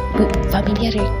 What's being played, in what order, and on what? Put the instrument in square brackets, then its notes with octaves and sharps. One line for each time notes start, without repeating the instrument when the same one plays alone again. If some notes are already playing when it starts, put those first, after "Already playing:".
[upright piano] C#3 G3 A#3 D#4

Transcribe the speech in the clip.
familiarity,